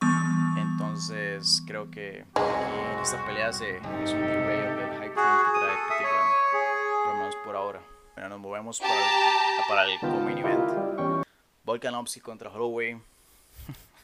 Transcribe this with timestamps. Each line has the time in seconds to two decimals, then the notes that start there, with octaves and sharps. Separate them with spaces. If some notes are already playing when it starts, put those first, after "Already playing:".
0.01 E3 G3 B3 C#6
2.36 C2 F2 B2 G#3 C4 F#4
3.83 F#1 G#2 C3 D#4 G4 A4
5.16 F#4 G#4
5.54 D#6
5.67 A4
5.90 E5 D#6
6.03 C#5
6.53 G#4
8.81 G4 A5 A#5
10.02 C#2 D#3 B3 F4 G5
10.44 E4 F4 G4 A#4 D#5
10.77 G3
10.98 E2 C#4 G5 C#6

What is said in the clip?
Entonces creo que aquí en esta pelea se, es un derail del hype train que trae Peter Jan. Por lo menos por ahora. Bueno, nos movemos para el, para el main event. Volkanovski contra Holloway.